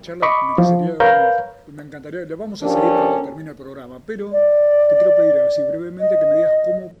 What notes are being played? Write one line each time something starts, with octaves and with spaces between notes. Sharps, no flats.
D#5 B5 C#6 D6
F3
A#4 B4 C#5 F5 G6
F3 A#3 C#4 D4 G4 A4
D5
D#5